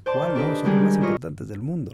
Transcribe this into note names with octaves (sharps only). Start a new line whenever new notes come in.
C5 D5 A5 C6
D#3
D4 G4 A4 B4 D5 D#5
D3 D#3 G3 G#3 G4 G#4
D4 E4 F4 C#5 D#5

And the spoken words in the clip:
¿Cuál? No, son los más importantes del mundo.